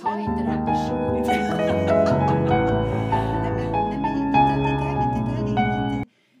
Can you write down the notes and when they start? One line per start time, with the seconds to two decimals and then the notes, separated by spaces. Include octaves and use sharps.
0.06 G#3 A5
0.27 D#2
0.47 D#3
0.67 D#3 G#5
0.87 B3
1.08 D#2
1.28 G#3 F#5
1.49 E3
1.59 D#5
1.69 F#2
1.90 G#3 E5
2.10 F#1
2.20 G#5
2.30 E3
2.51 A1 F#5
2.71 A1
2.92 A1
3.12 A1 A5
3.33 E3
3.52 A1
3.73 G#3 G#5
3.94 C#3
4.04 A5
4.14 C#4
4.34 C#2 G#5
4.55 C#3
4.65 A5
4.75 C#4
4.96 B1 G#5
5.16 A2
5.37 G#3
5.57 A2 F#5
5.77 C#4